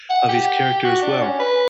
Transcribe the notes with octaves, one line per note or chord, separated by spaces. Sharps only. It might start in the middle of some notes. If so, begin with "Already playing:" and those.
F#5
G4
F#4
D4
C#4
B4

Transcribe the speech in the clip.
of his character as well.